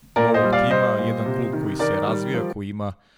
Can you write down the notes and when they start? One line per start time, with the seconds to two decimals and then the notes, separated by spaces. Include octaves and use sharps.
0.16 A#2 A#4 D5
0.34 C5 D#5
0.43 G3
0.53 D5 F5
0.70 G3 C5 D#5
0.98 A#2
1.25 C3
1.53 D#3
1.79 D#3 A#4 D5
2.07 G3
2.34 F3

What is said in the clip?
novog tima, jedan klub koji se razvija, koji ima